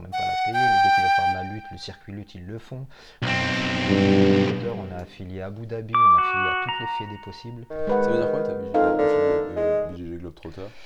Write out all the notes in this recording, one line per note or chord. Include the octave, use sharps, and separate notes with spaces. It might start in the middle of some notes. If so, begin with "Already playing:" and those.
F#5
G5
B1 C4
G2
D6
F#4
A#5
D#3
G#3 B4 F#5
F2 D#4 A#4 F5
D3
G#3